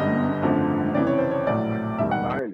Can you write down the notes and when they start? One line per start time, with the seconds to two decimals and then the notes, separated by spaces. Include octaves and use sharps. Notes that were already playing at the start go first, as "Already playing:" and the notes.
Already playing: G1 F#2 D3 G3 D#5
0.42 G#1 F#2 D3 F3 A3
0.95 F1 F2 C#3 E3 D5
1.07 C#5
1.18 C5
1.31 C#5
1.46 A#1 A2 F#3 A3 D5
1.98 E1 D#2 D#3 G3 E5
2.11 F#5